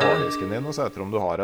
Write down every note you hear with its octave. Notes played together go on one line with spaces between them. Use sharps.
D4 G#4 A#4 D#5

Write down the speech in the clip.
harddisken din og se etter om du har